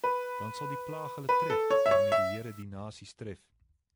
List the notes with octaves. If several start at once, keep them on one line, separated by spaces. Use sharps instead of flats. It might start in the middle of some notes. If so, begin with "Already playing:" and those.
B4
B4
A4
C#5
E5
C#5
E5